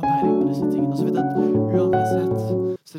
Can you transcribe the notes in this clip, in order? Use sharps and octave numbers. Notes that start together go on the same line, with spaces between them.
C#3 G#5
F#3 A3 D4
C#3
F#3 A3 D4
C#3
F#3 A3 D4
C#3 F#5
F#3 A3 D4
A2
F#3 C#4
A2 F#5
F#3 C#4
A2
F#3 C#4